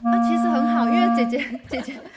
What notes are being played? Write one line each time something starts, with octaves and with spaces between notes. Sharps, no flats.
A#3